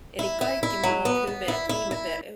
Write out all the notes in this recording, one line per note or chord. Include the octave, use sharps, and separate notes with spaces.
E4
E4
E4
F#3
B3
B3
E4
E4
E4